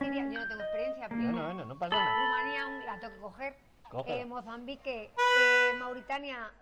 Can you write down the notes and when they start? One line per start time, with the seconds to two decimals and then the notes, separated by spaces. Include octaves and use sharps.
0.01 C#4
0.36 G6
0.60 D#5
1.11 A#3
1.34 C#6
1.92 A4 B5
5.19 B4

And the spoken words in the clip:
Siria, yo no tengo experiencia, Prilines. Bueno, bueno, no pasa nada. Rumanía aún la tengo que coger. Eh, Mozambique, eh, Mauritania,